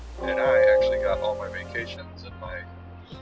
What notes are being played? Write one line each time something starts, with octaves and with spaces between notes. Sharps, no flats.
G3 C4 G#5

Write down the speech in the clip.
and I actually got all my vacations and my